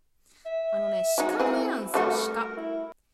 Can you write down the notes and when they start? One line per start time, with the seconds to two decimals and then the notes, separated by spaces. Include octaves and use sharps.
0.45 E5
1.18 G#3 D#4 F#4
1.40 C4 E4 G#4
1.94 G3 A3 F#4 A#4
2.57 E4